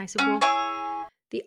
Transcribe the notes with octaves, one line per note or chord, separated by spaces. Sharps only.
C#4
E4 G#4 C#5